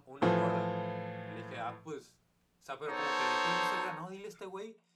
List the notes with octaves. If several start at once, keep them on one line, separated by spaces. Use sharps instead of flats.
A2 E3 F3
B3 D#4 A4 C5 C#5 A5